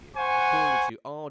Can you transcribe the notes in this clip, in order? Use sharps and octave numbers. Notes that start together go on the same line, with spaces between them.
C5 F#5 G#5 C#6